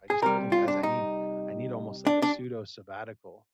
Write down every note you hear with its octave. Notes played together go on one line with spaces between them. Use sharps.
G#4
C3 G3 A#4
F4
D4
D#4
D4
D4